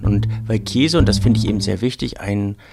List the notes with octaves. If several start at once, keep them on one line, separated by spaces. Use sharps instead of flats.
A2
G2
G2
A2
G2